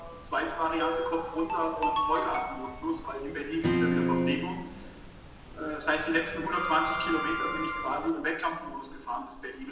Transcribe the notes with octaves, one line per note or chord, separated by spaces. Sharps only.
B4
A5
A5
C#6
D#5
F#5
B2 F3 C4
C6 D6 F6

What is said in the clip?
zweite Variante Kopf runter und Vollgasmodus, weil in Berlin gibt es ja wieder Verpflegung. Äh, das heißt, die letzten 120 Kilometer bin ich quasi im Wettkampfmodus gefahren bis Berlin